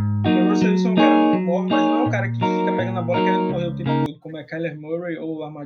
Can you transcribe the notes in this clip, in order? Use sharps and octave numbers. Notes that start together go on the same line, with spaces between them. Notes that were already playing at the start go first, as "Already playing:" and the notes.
Already playing: G#2
F#3 A#3 D#4 F#4
F#3
A#3 D#4 G#4 C#5
F#3
A#3 D#4 G#4 C#5
A#2
F#3 A#3 D#4 A#4
A#2
F#3 A#3 D#4 A#4
C#2
C#3 A#3 D#4